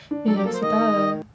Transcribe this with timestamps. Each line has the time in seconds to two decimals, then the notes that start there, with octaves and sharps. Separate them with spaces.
0.11 D4
0.28 F#3 A4
0.36 G4
0.45 A#3 A4
0.54 C5
0.62 D#3 D#5
0.79 D#4
0.96 D#3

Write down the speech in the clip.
Mais euh, c'est pas, euh,